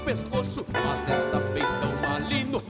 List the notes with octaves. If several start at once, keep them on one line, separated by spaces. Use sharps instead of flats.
F#4 A4 B4
A#3 D4 F#4 G#4 C5 F#5
A4 B4 F6
A5